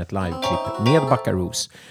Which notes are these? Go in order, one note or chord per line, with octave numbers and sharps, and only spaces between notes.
B3
C4
C#4 C5 E5 G5 A#5 C#6
D#4
E4
F#4
F#4 C5 E5 G5 A#5 C#6
G#4
A4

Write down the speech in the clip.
ett liveklipp med Buckaroos.